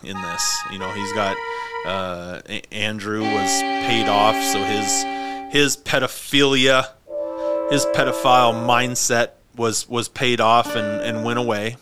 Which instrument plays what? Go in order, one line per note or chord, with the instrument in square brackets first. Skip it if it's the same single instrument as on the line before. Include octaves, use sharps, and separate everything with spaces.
[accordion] G#5 A#5 D#6
A#4 B5
[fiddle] C#4 G4
[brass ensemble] E4 A4 C5 D5
[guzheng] D4 D5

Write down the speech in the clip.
in this. You know, he's got uh, Andrew was paid off, so his his pedophilia, his pedophile mindset was was paid off and and went away.